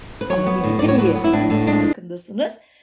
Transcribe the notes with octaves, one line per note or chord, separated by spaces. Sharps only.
B4
F#3 C#5
B3
A2
A2 D5
C#5
F#3 B4
B3
E4
A2 D4
A2
G#3 D4